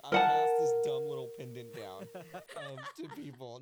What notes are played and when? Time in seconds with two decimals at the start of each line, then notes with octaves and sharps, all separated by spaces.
0.12 A#4 F#5 A5